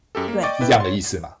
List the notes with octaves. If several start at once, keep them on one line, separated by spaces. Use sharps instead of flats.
F#2 G4 A4
A#3
D5 D#5 G5 C#6 D6 A6
E4 B4 G5
C#5 C6